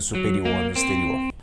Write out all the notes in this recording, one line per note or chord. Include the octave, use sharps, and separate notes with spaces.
F#3
A#3
C4